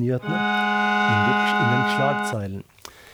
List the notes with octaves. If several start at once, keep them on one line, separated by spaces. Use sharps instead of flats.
G#3 F#5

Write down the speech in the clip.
nyhetene, in den Schlagzeilen.